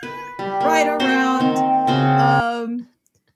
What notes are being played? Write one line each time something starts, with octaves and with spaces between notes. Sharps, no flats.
B4
G3
A#3
C4 F#4 C5
D#3 C4
C#3 C4 F#4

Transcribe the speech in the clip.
right around um